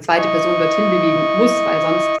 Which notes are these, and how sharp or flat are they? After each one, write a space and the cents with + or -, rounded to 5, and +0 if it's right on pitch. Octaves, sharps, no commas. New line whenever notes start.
E4 -5 D#5 +0 C#6 -10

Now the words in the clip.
zweite Person dorthin bewegen muss, weil sonst